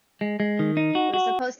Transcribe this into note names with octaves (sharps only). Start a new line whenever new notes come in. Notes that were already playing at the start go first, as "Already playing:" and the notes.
G#3
G#3
D#3
D#4
F#4
F#4